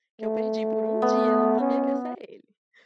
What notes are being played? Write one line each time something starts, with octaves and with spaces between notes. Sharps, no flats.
A3
B3
C#4